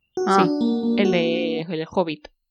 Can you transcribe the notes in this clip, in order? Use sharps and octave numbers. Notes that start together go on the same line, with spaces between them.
F#4
D4
A#3
A#3
F#4